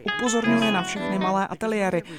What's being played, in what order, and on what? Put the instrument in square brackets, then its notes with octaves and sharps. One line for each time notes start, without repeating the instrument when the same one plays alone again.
[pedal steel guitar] G#4
A4
[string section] C#3 F#3 A3 C4 E4 [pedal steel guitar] G#4
[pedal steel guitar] G#4
F#4
[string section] E3 G3 B3 E4 [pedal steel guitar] D4
[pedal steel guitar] D#4